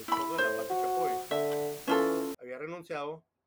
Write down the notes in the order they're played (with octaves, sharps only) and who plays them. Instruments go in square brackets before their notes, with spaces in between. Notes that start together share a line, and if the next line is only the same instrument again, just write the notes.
[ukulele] E4 B5
[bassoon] A2 [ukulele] C5
[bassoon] F#4
[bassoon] D3 [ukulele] E5
[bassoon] E3 [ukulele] C#4 F4 A4